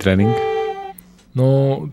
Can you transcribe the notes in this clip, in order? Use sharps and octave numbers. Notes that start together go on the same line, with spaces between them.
G4 A4 G5